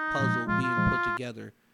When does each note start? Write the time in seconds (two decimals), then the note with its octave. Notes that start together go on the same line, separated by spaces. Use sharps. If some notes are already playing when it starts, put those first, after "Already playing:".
Already playing: D#4
0.19 A#2 F3 G#3
0.47 A#2 F3 G#3 F4
0.62 F4
0.76 A#2 F3 G#3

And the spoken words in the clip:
puzzle being put together